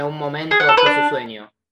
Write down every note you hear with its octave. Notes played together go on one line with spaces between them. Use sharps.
G#4
F#5
A4
B4
D4